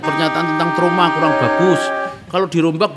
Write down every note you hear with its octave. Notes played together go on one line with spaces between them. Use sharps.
D#4 G4
C#4 C#5 D#5